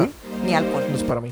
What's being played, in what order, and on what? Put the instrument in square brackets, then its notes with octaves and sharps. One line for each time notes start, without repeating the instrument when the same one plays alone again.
[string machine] G3 A#3 D#4 C5